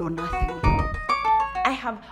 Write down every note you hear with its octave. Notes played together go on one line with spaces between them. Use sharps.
B4 D#6
F#4
B4
D#4 D6
D#5
D#5
C#5 D6
A4
C#5
F#4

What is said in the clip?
or nothing. I have,